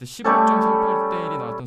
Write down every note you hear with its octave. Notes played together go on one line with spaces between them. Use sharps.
G3 A3 C#4 A4